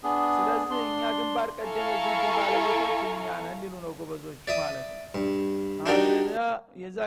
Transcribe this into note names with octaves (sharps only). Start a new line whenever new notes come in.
B3 D4 G#4
D4 C6
E4 A4 F5 G#5 A#5 C#6
D5 E5 D#6
G2
D4 D#4 F#4 G4 A#4 D5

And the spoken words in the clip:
ስለዚህ እኛ ግንባር ቀደም የዚህ ድል ባለቤቶች እኛ ነን ሊሉ ነው ጎበዞቹ ማለት ነው። የዛ